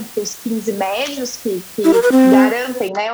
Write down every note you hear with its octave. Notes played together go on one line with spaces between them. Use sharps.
E4
A#4
B4
C4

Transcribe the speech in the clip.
Do que os 15 médios que, que garantem, né?